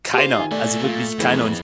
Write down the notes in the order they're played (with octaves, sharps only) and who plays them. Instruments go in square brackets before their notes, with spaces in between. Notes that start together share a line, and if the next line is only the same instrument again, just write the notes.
[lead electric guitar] F4 [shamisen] G4 C5
[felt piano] D#3 G#5
[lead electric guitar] B2 G#5 [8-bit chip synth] A3 [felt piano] D5
[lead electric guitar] A#2 [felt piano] F4
[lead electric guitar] F2 [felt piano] E3 B3 G#4